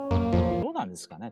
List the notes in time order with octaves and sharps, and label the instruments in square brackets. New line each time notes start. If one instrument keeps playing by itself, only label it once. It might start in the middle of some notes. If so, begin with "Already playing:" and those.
Already playing: [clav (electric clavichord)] C#4
[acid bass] F#2 [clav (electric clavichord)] A#3
[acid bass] F2 [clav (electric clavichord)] F3